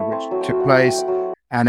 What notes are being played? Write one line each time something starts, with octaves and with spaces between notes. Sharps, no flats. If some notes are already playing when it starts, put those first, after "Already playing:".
Already playing: A3 E4
C4 A5
F#3
G5
F#3
F#5
E4 G5
C4 G5
F#5
F#3